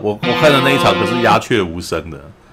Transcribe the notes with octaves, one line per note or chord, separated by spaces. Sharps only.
F3 B3